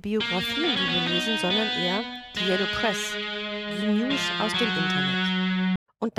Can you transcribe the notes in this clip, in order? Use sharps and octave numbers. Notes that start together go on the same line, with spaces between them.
A#3
B3
C#4
B3
D#4
B3
G#3
F3
F#3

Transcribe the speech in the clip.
Biografien, die wir lesen, sondern eher die Yellow Press, die News aus dem Internet. Und